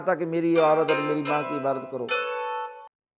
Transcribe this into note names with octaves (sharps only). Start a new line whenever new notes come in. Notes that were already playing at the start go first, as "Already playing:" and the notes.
A#3 G4
C4 D#4 F4
C4 B4 E5 B5
A4 B4 C#5